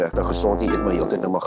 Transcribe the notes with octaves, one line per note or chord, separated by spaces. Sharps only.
A1 F2
G#1 D4 E4